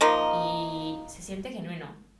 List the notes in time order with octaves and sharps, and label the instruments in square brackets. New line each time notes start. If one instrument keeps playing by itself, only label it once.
[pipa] F3 A#3 D#4